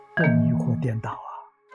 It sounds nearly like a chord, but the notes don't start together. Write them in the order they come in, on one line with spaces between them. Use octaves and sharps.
E3 D#3 A#3